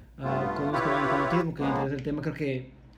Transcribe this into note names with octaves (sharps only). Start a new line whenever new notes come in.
G2 A3 B3 F4
E4 F4 G4 B4 C#5
C#3 F3 G#3 A#3 B3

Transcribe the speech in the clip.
ah, conozcan a alguien con autismo, que les interesa el tema, creo que